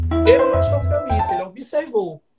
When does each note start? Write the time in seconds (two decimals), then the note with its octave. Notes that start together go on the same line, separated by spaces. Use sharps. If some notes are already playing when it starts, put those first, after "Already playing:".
Already playing: E2
0.11 E4
0.25 B4
0.39 C5
0.53 F2 E5
0.67 G2
0.82 F2
1.10 E2 G5
1.19 A5
1.29 G5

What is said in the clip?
Ele não sofreu isso, ele observou.